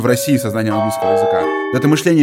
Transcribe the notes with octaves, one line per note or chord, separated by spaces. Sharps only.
C#5
E5 G5 A#5 C#6
A#4 D5 E5 G5 G#5
G#5
D#4 G4 C#6 A6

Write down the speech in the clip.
в России со знанием английского языка? Это мышление